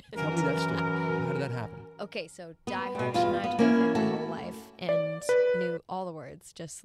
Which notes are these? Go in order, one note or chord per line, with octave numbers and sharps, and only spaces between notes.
F#2 E3 A#4
B3
B2 G3
E2 G2 F4 F5
B3
A#3 C#4 E4
A3 F#4 A4
D5
B4